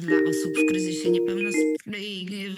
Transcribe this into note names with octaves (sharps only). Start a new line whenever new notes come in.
D#4 G4 A#4 A#6
D#4 A#4 D#7
F4 A#4
D#7
D#4 A#4 C7